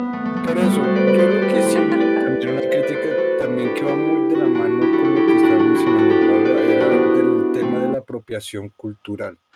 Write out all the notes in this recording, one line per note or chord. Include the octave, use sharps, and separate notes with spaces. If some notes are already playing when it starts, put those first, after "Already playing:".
Already playing: B3
A3
A3
A3
A3
G3 B3
F#4 A4
A4 C5
B4 D5
B4 D5
A4 C5
A4 C5
G4 B4
C4 E4
A3 C4
G4 B4
B4 D5
C5 E5
C5 E5
B4 D5
A4 C5
B4
F#4 A4
D4 F#4
A4
E4 G4
E4 G4
F#4
E4
D4 F#4
E4 G4
F#4 A4
F#4 A4
E4 G4
E4 G4
D4 F#4
D4 F#4
C4 E4
D4 F#4
F#4 A4
E4 G4
B3 D4
A4 C5
B4 D5
C5 E5
E4 G4
D4 F#4
B3 D4
A3 C4